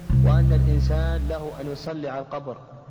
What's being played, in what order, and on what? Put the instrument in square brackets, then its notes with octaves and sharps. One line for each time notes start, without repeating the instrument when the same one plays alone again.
[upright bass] C2 C3